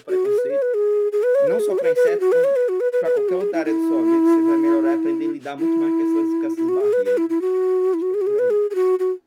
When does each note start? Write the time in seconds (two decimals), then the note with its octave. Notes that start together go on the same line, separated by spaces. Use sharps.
0.09 F#4
0.25 G#4
0.38 B4
0.50 C#5
0.62 B4
0.74 G#4
1.12 G#4
1.23 B4
1.35 C#5
1.47 B4
1.59 G#4
1.71 F#4
1.78 C#5
1.83 B4
1.96 B4
2.08 G#4
2.20 F#4
2.32 B4
2.44 C#5
2.56 B4
2.69 F#4
2.80 B4
2.92 B4
3.05 B4
3.17 G#4
3.29 F#4
3.41 G#4
3.53 E4
3.65 E4
5.59 E4
6.57 E4
6.69 F#4
6.81 G#4
6.93 B4
7.05 B4
7.17 E4
7.30 E4
7.42 F#4
7.94 E4
8.02 F#4
8.14 G#4
8.21 F#4
8.27 G#4
8.39 B4
8.50 G#4
8.71 G#4
8.75 F#4
8.99 F#4